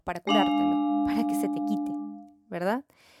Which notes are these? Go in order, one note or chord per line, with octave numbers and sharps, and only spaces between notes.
G#3 D4 F5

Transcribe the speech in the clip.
Para curártelo, para que se te quite, ¿verdad?